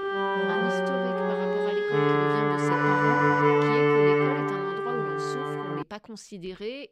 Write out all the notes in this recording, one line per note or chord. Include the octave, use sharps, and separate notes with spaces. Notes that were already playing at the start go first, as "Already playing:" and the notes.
Already playing: G4
G3
F#3
F3
F#3
G#4
D3
B4
A4
G4
D#3
D3